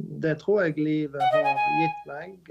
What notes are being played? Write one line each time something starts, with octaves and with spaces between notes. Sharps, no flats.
F#5
D#5
G#5
G#5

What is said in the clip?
det tror jeg livet har gitt meg.